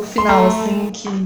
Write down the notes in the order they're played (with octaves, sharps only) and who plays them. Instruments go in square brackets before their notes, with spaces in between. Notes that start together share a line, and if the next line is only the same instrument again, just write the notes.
[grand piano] C6
[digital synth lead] A3 [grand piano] A#5